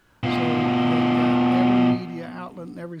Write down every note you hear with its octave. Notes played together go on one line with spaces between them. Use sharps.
B2 F4